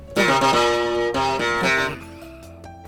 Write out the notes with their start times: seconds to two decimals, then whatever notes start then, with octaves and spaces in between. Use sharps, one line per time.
0.16 A#2
0.28 C3
0.41 C3
0.53 A#2
1.14 C3
1.39 A#2
1.63 C3